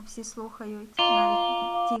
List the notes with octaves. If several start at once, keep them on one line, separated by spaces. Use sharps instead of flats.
F4 D#5 A#5 D6
F5 D6